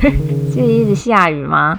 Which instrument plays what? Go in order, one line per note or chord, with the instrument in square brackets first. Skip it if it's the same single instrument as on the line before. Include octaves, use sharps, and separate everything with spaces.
[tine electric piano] C#3
D#3
C#3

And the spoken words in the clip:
是一直下雨吗？